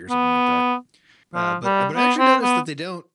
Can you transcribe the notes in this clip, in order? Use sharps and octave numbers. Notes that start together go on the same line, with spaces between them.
B3
F3
G3
B3
C4
B3